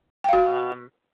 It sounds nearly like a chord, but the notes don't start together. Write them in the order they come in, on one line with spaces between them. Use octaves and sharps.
G5 F5 F#4